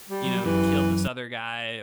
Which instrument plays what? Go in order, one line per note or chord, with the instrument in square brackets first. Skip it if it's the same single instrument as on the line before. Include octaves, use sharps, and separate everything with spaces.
[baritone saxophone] G3
[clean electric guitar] F#3
[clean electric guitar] F#2 [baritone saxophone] E3